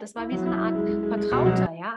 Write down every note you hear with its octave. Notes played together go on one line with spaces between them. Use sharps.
E4
F#3
E4
E4
G#3
G#3
G#3
G#3
B2
F#3